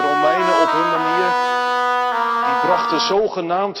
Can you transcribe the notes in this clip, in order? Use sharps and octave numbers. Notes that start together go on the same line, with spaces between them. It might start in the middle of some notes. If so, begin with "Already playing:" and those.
Already playing: F#4
E4
D#4
B3
A#3
B3
A#3